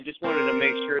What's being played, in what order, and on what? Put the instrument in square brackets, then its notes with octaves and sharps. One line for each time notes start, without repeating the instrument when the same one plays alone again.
[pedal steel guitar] C4 C5 D5 [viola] A#4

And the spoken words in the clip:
just wanted to make sure